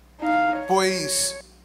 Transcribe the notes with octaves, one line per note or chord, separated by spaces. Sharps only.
D#4 F5
C#5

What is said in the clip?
pois,